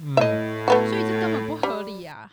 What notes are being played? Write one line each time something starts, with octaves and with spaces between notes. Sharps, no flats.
A2 D#5 E5
A3 B3 F#4
G3